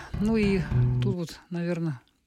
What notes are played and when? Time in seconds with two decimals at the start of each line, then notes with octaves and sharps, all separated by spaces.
0.14 D3
0.43 D3
0.71 B2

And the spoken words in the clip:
Ну и тут вот, наверное,